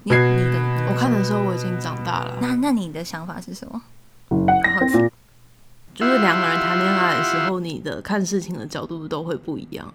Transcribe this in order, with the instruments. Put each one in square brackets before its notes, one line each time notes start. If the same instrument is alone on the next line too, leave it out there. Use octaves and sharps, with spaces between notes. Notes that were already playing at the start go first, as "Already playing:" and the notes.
[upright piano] B2 F#4 G#6 C7
[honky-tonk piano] F#1
F#5
A#6
C4
A#2
[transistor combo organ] E4 F4 G4 E5 F#5 C6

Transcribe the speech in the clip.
你有你的你的我看的时候我已经长大了，那那你的想法是什么？好好奇。就是两个人谈恋爱的时候，你的看事情的角度都会不一样。